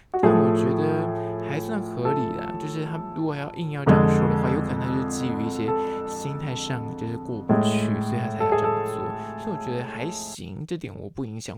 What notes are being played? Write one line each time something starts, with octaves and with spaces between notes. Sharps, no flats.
F#4
A2 F3 A3 G#4
A4
F2 D3 G#3
A4
A2 G#3
A4
G#4
A4